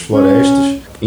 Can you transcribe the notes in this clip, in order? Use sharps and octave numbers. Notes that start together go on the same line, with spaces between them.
C#4